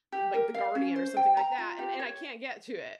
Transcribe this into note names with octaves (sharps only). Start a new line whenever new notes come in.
G4
A#4
F5
C#4
C5
G5
A#5
F4
G4
C#5